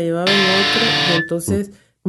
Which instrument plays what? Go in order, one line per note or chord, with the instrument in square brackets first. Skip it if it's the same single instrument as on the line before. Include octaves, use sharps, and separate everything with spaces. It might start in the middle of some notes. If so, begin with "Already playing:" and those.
[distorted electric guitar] D3 F4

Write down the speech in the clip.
llevaba en otro y entonces, mm.